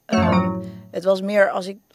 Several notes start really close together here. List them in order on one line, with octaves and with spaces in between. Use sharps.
A3 F#2 F3 A2 F#3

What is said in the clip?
Ehm, het was meer als ik